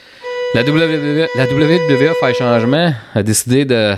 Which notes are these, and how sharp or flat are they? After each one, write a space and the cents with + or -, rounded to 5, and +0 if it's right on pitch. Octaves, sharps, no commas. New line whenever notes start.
B4 -5
B4 -5